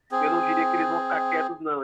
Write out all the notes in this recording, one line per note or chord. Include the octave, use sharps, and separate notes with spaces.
C4 G#4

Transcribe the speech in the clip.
eu não diria que eles vão ficar quietos, não.